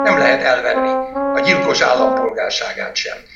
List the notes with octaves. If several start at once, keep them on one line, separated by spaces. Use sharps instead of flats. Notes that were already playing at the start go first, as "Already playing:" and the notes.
Already playing: C#4
C4
C#4
C4